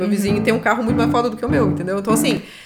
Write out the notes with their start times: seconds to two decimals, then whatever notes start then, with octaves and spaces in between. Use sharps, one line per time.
0.27 A2 E3 A3
0.88 F#2 D3 B3 D4
1.48 F#2 D3 B3 D4
2.10 E3 A3 D4